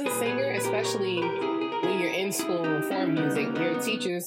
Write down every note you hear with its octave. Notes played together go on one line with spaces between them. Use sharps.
A#2 G3 G#4 B4
G#4 B4
B4
G4 A#4
A#4 C#5
B4
G4 A#4
E4 G#4
G#4
A#4
E4 G#4
E4 G#4
D#4 G4
C#4 E4
C#3 G3 B3 D#4
A#3 C#4
B3 D#4
B3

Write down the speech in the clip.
a singer, especially when you're in school for music, your teachers,